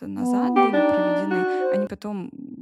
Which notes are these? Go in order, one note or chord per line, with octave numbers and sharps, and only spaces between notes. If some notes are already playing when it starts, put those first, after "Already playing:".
B3
G4
D4 D#4
F#4
C5